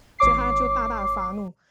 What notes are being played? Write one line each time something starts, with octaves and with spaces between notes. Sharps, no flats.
G#1 C#5 D6 C7